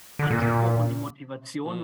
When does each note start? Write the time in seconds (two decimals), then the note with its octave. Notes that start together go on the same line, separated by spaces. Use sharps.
0.19 D3
0.31 A#2
0.42 A#2